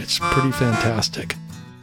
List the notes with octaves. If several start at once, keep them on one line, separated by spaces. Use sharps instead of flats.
F3 D6
D4
E3 F4 F#4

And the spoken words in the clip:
It's pretty fantastic.